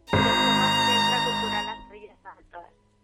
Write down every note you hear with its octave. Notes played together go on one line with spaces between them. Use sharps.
G#1 A#5